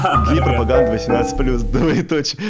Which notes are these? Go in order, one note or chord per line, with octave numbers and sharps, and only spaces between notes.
D#2 D#6
G5
B1 B4 E5 G#5
C#4 D#4 A#4
D1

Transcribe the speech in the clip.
Гей-пропаганда 18+, двоеточие.